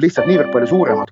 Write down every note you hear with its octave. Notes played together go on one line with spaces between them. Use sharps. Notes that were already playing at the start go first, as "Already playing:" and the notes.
G3 C4 F4 D5
A4